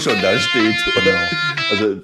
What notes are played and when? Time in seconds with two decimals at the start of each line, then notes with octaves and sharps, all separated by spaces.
0.10 F#4
0.20 F4
0.60 E4
0.66 F4
1.58 E4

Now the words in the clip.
schon da steht, oder? Genau. Also